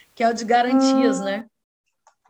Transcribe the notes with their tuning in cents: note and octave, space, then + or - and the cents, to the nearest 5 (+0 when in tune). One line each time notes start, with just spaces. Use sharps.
C4 +35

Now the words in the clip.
que é o de garantias, né?